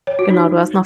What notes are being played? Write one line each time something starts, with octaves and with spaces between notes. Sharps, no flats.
C#5
F#4
D#4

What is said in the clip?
Genau, du hast noch